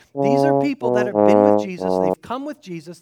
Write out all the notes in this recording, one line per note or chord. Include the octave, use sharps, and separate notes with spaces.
C#3
B2
G#2
F#2